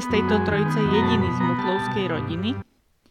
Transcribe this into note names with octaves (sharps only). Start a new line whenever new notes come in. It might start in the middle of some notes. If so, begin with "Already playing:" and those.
Already playing: B3
F#2
G#3
D#3
B3
F#2
A#5
B2 A5
B2 B5
B3 A#5
G3 A5
B2
B2
G2
G2